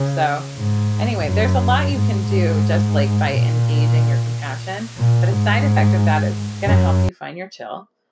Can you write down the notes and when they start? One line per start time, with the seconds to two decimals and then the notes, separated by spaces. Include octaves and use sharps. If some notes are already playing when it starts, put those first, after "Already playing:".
Already playing: C#3
0.58 G#2
1.25 F#2
1.93 G#2
2.27 G#2
3.29 A#2
4.98 A#2
5.31 G#2
6.66 F#2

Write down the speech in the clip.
So anyway there's a lot you can do just like by engaging your compassion but a side effect of that is it's going to help you find your chill